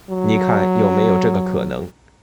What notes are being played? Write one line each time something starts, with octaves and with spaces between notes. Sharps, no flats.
F#3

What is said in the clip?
你看有没有这个可能？